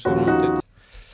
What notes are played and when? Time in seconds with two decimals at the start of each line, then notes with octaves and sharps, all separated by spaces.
0.05 D#2 C#3 F3 F#4
0.16 F4
0.27 D#4 F#4